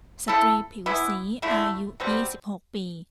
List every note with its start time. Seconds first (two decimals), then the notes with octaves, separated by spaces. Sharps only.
0.28 A3 E4 A4
0.86 E3 B3 E4
1.42 D3 A3 E4
2.00 B2 G3 C4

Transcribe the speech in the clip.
สตรีผิวสีอายุ 26 ปี